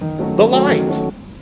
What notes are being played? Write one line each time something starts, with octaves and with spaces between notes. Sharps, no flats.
D#3
F#3 A3 C#4 F#4
D#3
F#3 A3 C#4 F#4
D#3
F#3 A3 C#4 F#4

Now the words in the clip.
the light.